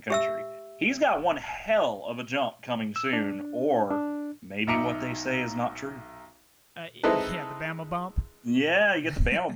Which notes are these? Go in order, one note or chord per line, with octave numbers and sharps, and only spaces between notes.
G4 E5 E6
E6
D4
D4
B1 D#4 E5 A#5 D6 C#7
G#3 C4 D#4 E4 A4 B4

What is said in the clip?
country? He's got one hell of a jump coming soon, or maybe what they say is not true. Uh, yeah, the Bama bump. Yeah, you get the Bama